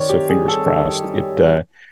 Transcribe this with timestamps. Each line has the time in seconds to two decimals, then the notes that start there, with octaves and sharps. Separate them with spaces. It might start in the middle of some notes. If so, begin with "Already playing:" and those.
Already playing: F#2 D#3 C4 C#5 D5
0.09 G4
0.29 G3 G#4
0.48 A4
0.66 D#3 A4
1.03 G3
1.42 G3